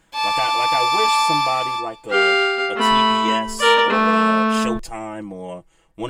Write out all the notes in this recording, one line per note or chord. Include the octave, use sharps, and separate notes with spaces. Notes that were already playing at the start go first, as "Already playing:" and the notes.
A5 D6
G4 F5
A3 B5
A#4 D5
A3